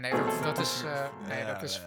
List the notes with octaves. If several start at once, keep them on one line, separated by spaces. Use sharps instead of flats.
B2 F#3 A3 C4 G#4
A4
A#4
C5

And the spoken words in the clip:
Nee, dat, V- dat is, nee, ja, dat is ja.